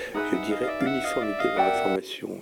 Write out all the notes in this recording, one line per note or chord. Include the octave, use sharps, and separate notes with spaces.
D#4 G#4 B4 E5 F#5
E5 F#5
D#5 F5
F5
D5 E5
F5
E5 F#5
D#5 F5
D5 E5
D#5 F5
A#4 D5 E5 F#5 G5